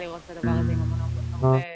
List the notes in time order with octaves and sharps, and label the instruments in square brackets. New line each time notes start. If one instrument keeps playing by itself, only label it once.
[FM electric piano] E2 A#2
[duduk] C3